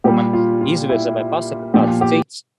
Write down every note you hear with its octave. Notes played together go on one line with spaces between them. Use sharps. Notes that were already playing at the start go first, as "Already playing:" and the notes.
A#2 G3 G4
F4
F4
E4
A#2 F3 G4
F4
G4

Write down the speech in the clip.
ko man izvirza vai pasaka kāds cits.